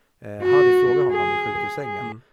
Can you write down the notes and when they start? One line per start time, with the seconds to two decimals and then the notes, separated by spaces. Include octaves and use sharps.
0.43 F#4
1.12 G#4
1.81 G#4